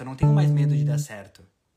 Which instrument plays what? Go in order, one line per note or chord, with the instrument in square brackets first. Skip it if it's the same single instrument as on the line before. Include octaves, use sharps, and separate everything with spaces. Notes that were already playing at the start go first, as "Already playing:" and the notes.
[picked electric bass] D3